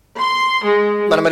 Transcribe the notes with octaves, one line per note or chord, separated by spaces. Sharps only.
C6
G#3